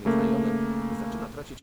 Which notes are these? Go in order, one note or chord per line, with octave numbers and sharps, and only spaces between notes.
C#3 A3 A#3